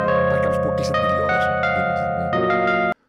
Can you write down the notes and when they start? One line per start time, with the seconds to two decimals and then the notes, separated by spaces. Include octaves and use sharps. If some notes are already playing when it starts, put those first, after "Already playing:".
Already playing: F2 C#3 F3 G#3 C5 D#5 F5
0.08 C#5
0.94 D#5
1.29 F#5
1.63 F5
2.33 A#2 F#3 A#3 D#5
2.50 F5
2.67 F5